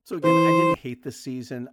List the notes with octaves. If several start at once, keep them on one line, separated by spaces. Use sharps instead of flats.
E3 C5